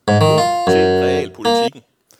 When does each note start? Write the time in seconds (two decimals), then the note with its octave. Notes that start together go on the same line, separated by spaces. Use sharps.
0.08 G#2
0.21 D#3
0.38 F4
0.67 F#2
1.45 A#3